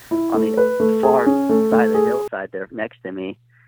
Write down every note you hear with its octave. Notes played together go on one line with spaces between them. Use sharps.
E4
A3
B4
A3
G#4
C#4
A3
A3
G#4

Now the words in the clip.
on the far side of the hillside there next to me,